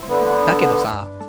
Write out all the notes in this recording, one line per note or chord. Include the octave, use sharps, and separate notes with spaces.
D3 B3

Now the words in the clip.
だけどさ、